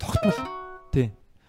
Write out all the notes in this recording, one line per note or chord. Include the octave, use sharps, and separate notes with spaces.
E5
D#5
A#4
C4
F#4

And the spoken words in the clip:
Тогтмол. Тий.